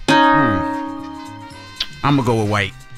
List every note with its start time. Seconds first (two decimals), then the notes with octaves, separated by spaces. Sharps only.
0.08 C#4 D#4